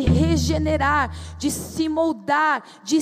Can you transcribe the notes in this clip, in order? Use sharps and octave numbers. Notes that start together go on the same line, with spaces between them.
E2 D#3 F3 B3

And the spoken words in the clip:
regenerar, de se moldar, de